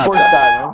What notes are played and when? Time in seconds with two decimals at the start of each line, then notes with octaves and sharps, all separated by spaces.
0.15 G#5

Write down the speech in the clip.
esforçar, né?